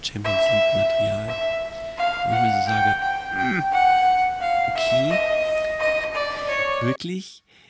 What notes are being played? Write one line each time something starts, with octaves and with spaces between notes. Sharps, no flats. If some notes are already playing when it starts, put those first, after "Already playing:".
E5
E5
F5
F#5
G5
G5
G5
F#5
F5
E5
D#5
D#5
D5
C#5